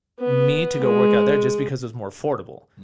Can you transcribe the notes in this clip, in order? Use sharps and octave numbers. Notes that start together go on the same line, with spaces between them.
B3
G#3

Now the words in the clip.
me to go work out there just because it was more affordable.